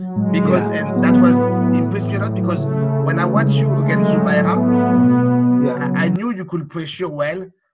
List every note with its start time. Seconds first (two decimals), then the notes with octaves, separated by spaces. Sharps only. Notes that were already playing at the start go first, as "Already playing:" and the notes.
Already playing: F#3
0.16 A2 G#3
0.42 A2
0.69 F#3
0.96 A2 B3
1.22 A2
1.49 E3
1.76 A2
2.02 A2
2.28 F#3
2.55 C#3 A3
2.82 C#3
3.08 E3
3.35 C#3 G#3
3.55 A3
3.62 C#3
3.76 G#3
3.89 F#3
3.96 G#3
4.15 A2 A3
4.42 A2
4.55 B3
4.68 F#3
4.95 B2 B3
5.22 B2
5.49 F#3
5.75 C#3